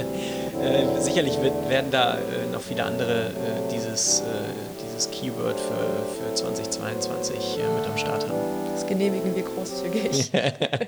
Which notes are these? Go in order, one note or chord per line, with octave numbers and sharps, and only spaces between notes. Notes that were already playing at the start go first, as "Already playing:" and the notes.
Already playing: D2 C3 E3 G3 C4
E2 D3 F#3 C4 E4
E2 D3 A3
A2 F#3 C4 G4 B4
F#2 F#3 A3
C3 F#3 A3
C3 E3 G3 D4 F#4
D3 F#3 A3 E4 G4
F#3 A3 D4 G4 C5
F#3 A3 C4 E4 A4
A2 F#3 B3 F#4 C5
D3 A3 D4 A4
E3 G3 B3 D4
B2 A3 C4 E4 A4
F#3 C4 G4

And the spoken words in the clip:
äh, sicherlich wird, werden da äh, noch viele andere äh, dieses, äh, dieses Keyword für, für 2022 äh, mit am Start haben. Das genehmigen wir großzügig.